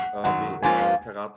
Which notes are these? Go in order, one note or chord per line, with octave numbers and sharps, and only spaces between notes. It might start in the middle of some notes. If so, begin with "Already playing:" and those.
Already playing: F#5
F#2 D#3 F#3 F#5
F2 F3 A#3 C#4 F4 G#5